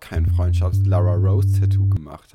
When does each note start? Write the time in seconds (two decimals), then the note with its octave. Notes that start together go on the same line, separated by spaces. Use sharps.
0.16 E2
0.27 F2
0.73 G2
1.16 G2